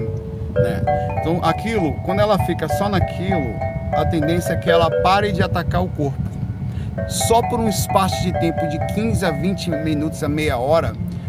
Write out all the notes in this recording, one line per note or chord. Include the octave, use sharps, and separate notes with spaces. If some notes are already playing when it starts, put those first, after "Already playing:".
Already playing: A4 C#5
B4 D5
D5 F#5
A5
E5 G5
F#5 A5
E5 G5
E5 G5
F#5 A5
D5 F#5
E5 G5
E5 G5
E5 G5
D5 F#5
C#5 E5
C#5 E5
B4 D5
B4 D5
C#5 E5
E5 G5
F#5 A5
E5 G5
F#5 A5
E5 G5
D5 F#5
D5 F#5
E5 G5
E5 G5
C#5 E5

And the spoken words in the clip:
Né? Então aquilo, quando ela fica só naquilo, a tendência é que ela pare de atacar o corpo. Só por um espaço de tempo de 15 a 20 minutos a meia hora,